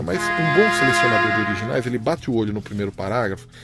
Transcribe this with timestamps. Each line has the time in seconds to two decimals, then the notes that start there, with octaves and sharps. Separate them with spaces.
0.14 G#3 F4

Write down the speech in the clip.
Mas um bom selecionador de originais, ele bate o olho no primeiro parágrafo,